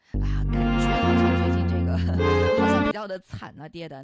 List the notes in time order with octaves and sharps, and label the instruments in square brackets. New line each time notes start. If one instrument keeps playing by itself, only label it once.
[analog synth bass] G1
[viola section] A#3 C4 F4
[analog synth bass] F2
[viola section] D3 G#4 C5
[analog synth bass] F#2 [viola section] A3 D4